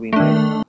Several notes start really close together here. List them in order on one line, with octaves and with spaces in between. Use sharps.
A3 D4 D#3